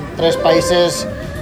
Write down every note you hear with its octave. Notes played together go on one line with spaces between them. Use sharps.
B4
C5
D5
C5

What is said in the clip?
tres países